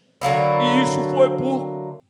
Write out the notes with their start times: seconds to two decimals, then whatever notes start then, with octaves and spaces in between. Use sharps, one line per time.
0.21 D3 F#3 A#3 E4